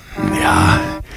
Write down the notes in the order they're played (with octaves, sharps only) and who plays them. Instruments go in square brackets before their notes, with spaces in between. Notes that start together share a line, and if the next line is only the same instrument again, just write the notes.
[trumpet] G3 [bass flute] D#4